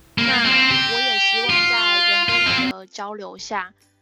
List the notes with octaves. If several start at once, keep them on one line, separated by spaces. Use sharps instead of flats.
A#3
C4
G4
F4
F4
C4